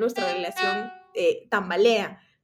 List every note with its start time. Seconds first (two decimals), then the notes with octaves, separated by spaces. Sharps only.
0.16 G4
0.56 F#4